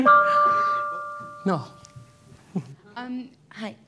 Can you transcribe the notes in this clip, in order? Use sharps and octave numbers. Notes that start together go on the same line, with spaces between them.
D5 D6 F6